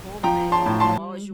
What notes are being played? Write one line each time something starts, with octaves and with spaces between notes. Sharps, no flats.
F3 G5 A#5
A5 C6
A2
A5 C6